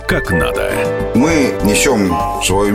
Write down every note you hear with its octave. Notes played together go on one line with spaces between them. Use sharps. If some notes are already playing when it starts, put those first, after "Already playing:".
G4
B4 D5 G5 A#5
G4
B4 D5 G5 A#5
G4
B4 D5 G5 A#5
G4
B4 D5 G5 A#5
C#5
F5 G#5 C6